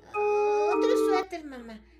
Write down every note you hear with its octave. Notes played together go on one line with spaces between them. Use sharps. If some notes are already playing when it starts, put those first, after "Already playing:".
G#4 G#5
D#4 G4 A4